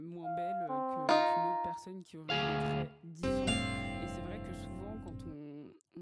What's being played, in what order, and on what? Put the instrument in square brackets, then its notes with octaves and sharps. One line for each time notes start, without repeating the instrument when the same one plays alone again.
[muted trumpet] F5
C4
[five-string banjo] D#4 F4 [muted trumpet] A#5
[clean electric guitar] D2 G#4 F5
[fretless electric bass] F1 G2 [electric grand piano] C4 [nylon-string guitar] G4 C5
[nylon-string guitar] A2 [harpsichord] F5